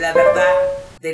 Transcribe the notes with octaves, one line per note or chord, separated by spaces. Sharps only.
C5
D5
C#5